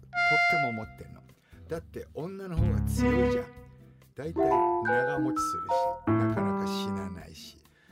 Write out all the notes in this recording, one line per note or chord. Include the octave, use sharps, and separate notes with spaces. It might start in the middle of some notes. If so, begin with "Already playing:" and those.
F5
C#2 G#2
B3
E4 G4 E5 F#5
F4 F5 A5 B5
B4 G#5 F#6 G6
D#4
E6
C5 F5 A#5
A2
G3